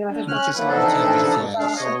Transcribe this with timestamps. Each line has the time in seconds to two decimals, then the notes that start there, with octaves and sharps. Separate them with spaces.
0.08 D3
0.28 C#4 F6 F#6
0.53 E3 F#3 B4
0.69 E3 F3 D4 D#4 A4
1.59 D4 F5
1.77 C#5 D#5